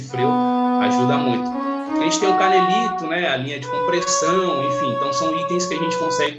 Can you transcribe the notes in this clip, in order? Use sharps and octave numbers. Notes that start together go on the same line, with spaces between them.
B3
C#4
D#4
F#4
B4
C#5
C#5
B4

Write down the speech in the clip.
frio, ajuda muito. A gente tem o canelito, né, a linha de compressão, enfim, então são itens que a gente consegue